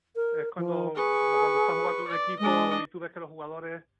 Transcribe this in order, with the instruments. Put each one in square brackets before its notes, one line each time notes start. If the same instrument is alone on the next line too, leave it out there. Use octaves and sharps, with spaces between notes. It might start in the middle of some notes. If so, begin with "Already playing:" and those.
[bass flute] A#4
F3
[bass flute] G#4 [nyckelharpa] B4 C#6
[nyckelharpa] D5
[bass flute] G#3 [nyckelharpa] D4 D#5